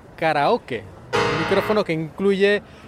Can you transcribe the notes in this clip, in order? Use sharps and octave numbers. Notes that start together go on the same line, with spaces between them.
A#1 G#2 G#4 A#4 B4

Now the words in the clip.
karaoke. Un micrófono que incluye